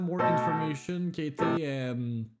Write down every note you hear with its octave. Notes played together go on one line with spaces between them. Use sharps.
B2 A3 D#4 A4 C5
C3 D#3 A3